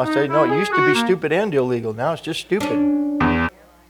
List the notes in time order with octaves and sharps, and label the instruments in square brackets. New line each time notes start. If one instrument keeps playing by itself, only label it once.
[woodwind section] D#4
E4
G#4
F#4
A#3
[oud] C#4 D4
[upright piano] E2